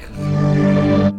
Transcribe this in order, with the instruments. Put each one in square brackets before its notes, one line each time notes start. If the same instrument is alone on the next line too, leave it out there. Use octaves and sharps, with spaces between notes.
[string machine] G2 D3 G3 D5